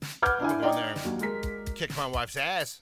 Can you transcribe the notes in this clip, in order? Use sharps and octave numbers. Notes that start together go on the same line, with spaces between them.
B4 F#5 D6 F6 G6 G#6
D4 E4 G#5
D#4 D5 D#5 G5
D#2 F#3
G#3 A#4 B6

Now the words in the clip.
I'm gonna go in there and kick my wife's ass.